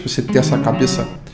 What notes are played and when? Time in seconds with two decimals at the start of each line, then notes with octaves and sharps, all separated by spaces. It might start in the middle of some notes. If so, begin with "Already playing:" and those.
0.29 G#3
0.40 D#3
0.51 C#4
0.62 D3
0.73 F#3